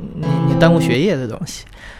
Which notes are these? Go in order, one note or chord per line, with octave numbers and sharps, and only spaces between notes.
C3 E3 A3 E4
C4
C4